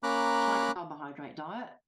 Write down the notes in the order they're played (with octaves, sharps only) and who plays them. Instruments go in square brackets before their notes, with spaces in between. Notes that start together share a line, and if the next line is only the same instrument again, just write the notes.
[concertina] A#3 C#4 A#5 B5 D6 F#6